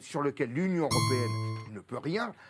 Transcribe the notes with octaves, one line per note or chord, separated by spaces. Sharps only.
A2 C6 C#6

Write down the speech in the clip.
sur lesquelles l'Union européenne ne peut rien,